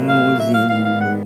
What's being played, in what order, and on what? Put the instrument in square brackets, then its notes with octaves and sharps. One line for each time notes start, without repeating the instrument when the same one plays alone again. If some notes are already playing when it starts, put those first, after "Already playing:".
Already playing: [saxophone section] A2 F#3 A#3
F5
E5
F5
D#3 G3 B3 F5
F5
F#5